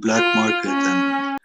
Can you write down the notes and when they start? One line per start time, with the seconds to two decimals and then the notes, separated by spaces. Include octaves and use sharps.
0.13 F4
0.67 C#4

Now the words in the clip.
black market, and